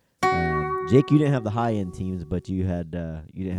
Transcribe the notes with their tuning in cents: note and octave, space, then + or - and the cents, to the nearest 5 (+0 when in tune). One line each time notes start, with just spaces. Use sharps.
F#4 +20